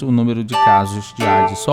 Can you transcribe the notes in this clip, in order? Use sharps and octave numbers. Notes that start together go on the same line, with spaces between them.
G4 D5 A5
A3 D4 G4